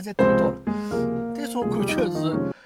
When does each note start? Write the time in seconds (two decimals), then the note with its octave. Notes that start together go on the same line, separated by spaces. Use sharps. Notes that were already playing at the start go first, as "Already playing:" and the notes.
0.19 C#2 C3 F3 G#3 C4 C5
0.67 G#3 G#4
0.91 C#2 C3 F3 G#3 A#3 A#4
1.62 C#2 C3 F3 G#3 G#4
1.79 G3 G4
1.89 D#4
1.97 F3 F4
2.15 D#3 D#4
2.29 D#4
2.33 C3 F3 G#3 C#4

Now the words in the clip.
也侪看到了，但是我感觉是